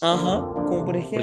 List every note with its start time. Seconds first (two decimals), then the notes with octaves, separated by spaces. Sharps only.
0.11 D3 F3 A#3 D4
0.34 F2
0.56 D3 F3 A#3 D4
0.80 C3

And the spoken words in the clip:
Ajá, como por ejemplo.